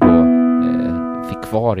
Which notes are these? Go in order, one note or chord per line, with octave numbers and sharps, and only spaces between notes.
B3 E4